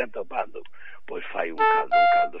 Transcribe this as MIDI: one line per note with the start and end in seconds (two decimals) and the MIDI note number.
1.59 1.80 69
1.92 2.23 77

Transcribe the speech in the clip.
atopando pois fai un caldo, un caldo